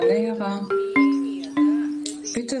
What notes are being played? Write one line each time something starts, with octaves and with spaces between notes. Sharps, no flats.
A#4
G4
C#4
D4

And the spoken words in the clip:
Lehrer. Bitte